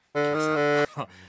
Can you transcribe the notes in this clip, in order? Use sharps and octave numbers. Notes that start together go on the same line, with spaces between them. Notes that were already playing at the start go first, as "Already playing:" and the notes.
D3
D#3
D3